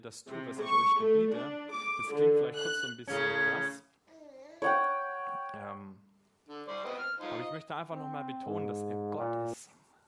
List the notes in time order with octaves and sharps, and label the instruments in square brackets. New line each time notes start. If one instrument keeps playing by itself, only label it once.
[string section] C3
C#6
A3
D4
D6
D3
F#6
[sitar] A2 C#3 C#4
[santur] C#5 F#5 G5
[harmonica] D3
G3 C5 D5
B3 C4 D#5
F6
D#4 F4 C5
D#5
[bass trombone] C4
G#2
A#2